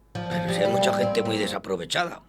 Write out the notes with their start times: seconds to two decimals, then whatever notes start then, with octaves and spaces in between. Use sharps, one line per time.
0.15 F3
0.31 F3
0.48 G3
0.65 G3
0.81 A#3
1.03 C4
1.25 A#3